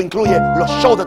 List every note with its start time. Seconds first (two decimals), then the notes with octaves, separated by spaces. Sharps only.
0.25 C#2 F5
0.68 D4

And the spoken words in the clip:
incluye los shows de